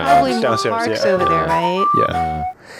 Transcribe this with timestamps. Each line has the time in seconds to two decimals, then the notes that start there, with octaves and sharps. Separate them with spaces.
0.07 F5
0.27 F#4
0.43 G4
0.78 E4
0.99 C#5
1.18 G4
1.47 B5
1.61 A#5
1.76 D6
2.12 F#5